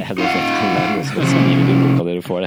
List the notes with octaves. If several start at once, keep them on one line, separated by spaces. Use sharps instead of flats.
D#4 F4 F5 F#5
C3 F3 C#4